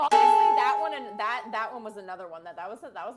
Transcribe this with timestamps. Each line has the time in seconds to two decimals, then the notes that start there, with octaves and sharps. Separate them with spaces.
0.11 G#4 A4